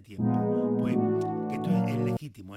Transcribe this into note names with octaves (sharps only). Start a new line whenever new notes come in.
A#2 F3 G#3 B3 D#4
A2 E3 A3 D4 F#4
A#2 F#3 A#3 D4